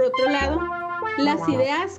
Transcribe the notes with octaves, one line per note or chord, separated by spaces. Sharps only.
C6
G5
D2
F4
F4
F4
A4
G3
E3
A2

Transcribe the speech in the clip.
otro lado, las ideas